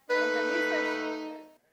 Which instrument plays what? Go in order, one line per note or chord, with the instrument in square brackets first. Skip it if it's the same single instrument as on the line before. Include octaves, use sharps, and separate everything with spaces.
[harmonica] A3 D#4 [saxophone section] B4